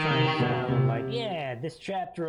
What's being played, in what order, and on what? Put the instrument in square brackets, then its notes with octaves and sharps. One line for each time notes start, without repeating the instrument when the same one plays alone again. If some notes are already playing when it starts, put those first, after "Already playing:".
Already playing: [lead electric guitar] D#3
[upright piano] C3
B2
C3